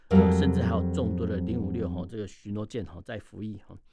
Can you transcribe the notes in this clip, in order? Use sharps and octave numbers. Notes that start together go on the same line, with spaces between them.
F2 F#3 G3 A#4 F5